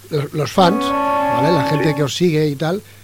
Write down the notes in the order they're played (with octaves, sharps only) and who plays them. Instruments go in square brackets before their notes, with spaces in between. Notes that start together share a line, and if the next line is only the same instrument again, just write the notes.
[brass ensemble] B3 [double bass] C#4
[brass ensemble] A2 D5 A5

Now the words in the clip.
los, los fans, ¿vale? La gente que os sigue y tal,